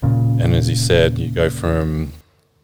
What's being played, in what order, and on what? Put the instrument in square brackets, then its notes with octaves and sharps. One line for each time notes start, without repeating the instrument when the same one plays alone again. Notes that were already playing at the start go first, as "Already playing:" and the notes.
[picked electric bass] D#1 A#2 C#3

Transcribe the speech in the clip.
and as you said, you go from